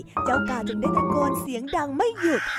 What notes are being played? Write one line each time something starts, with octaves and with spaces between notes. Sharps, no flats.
D#6
E6
G#3 F6
G#3
F3 D6
C#6
F3 C6
C6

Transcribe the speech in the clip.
เจ้ากาจึงได้ตะโกนเสียงดังไม่หยุด